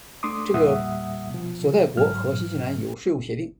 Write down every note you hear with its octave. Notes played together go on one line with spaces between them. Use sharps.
A3 D4 C6 D6 D#6
E2 A#2 G3 E5 F#5 D#6
B2 F3
G#2 F#3 F6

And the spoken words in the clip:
这个所在国和新西兰有税务协定。